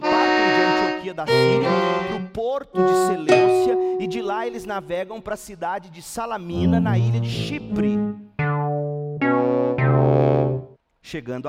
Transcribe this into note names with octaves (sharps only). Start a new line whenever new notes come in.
F#3 D#4
C3 A#4
F3 F#3 G4
F#3 F#4
F#4 D#5
F2
A#2
A1
G#3
D3
B2 C#4
D2 C3